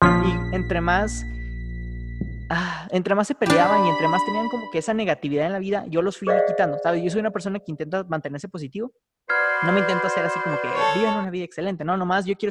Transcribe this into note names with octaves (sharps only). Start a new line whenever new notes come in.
A#1 F3 C#4 F4 B6
D4 G4 B5
G#4 C5 D5 D#5 F5 F#5
F#4 B4 C5 D5 F6 G#6 C7
A4 C#5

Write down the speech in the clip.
y entre más Ah, entre más se peleaban y entre más tenían como que esa negatividad en la vida, yo los fui quitando, ¿sabes? Yo soy una persona que intenta mantenerse positivo. No me intento hacer así como que vivan una vida excelente, no, nomás yo quiero